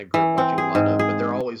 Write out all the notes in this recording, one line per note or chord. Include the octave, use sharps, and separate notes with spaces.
E3
C4
G#4
G#2
G#4